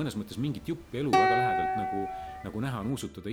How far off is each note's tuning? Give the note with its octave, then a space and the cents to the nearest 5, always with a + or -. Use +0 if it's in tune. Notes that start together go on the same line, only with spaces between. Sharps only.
F#4 +35